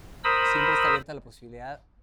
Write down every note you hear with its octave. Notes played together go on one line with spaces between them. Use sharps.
A#4 C5 B5 D#6 E6